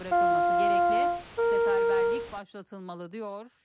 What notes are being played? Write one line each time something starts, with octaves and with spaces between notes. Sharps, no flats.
F4
A#4